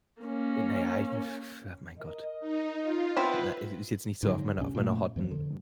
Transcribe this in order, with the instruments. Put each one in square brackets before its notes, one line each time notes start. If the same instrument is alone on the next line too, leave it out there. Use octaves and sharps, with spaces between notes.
[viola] A#3 C#4
[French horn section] A#4 D#5
[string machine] D#4
F4
[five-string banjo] B3 C4 E4 [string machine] B4
[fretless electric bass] G#2 D3 F3 F#3
C#2 C3 C#4
A#2 D#3 A3 A#3
F2 E3 F3
D3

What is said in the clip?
Äh, na ja, ich mein Gott. Na, ist jetzt nicht so auf meiner auf meiner hotten,